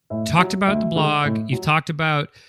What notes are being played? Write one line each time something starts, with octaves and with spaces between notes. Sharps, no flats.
A2 E5
F#3
D2 E5
D3 G#3
A2
F#3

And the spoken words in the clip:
talked about the blog, you've talked about